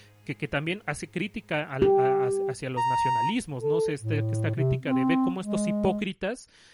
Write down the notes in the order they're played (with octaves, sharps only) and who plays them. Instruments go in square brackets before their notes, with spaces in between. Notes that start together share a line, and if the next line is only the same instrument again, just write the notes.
[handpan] G4
[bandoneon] A#5
[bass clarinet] A4
A2
C3
C4
G#3